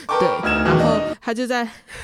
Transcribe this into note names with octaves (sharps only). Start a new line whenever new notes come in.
A#4 B4 G5 A5 C#6 D6
D2 D#4 F6 G#6 E7
E2 B2 D#3 G#3
D4 D#5
D#4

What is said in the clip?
对，然后她就在